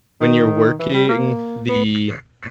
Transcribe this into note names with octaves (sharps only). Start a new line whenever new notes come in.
D#3
E3
G3
A#3
B3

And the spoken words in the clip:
when you're working the